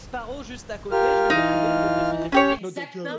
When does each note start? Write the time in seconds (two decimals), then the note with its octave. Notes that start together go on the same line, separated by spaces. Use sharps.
0.91 F4 G4 A#4 F6
1.30 E3 D#4
2.32 C#4 G4 C#5